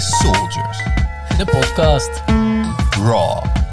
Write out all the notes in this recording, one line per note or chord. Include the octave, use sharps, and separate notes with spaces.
A#5
B6
A#4
A3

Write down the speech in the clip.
is Soldiers. De podcast. Raw.